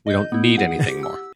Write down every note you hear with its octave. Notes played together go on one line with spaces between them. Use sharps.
D#5 G6
B3 E4
G#4 F#5
G4
E6